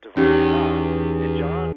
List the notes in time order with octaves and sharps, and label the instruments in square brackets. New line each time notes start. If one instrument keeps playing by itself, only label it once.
[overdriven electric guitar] E2 [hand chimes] C#4 D#4 G4